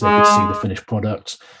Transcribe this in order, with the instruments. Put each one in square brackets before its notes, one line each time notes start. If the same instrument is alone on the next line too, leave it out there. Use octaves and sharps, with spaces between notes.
[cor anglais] G#3